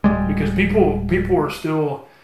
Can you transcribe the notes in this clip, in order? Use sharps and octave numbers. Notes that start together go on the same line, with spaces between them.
D1 C2 G3 G#3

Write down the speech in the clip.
because people people are still